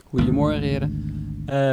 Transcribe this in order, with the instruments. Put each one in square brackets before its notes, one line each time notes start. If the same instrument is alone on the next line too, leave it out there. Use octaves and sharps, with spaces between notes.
[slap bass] G#1 D2